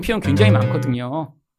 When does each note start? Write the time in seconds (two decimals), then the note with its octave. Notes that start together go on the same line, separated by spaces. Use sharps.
0.24 G2
0.37 G#2
0.49 A2
0.61 B2